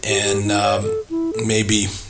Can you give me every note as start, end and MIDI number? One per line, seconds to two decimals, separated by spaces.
0.09 0.18 67
0.24 0.39 67
0.44 0.61 63
0.63 0.78 73
0.83 1.00 69
1.10 1.31 64
1.33 1.42 69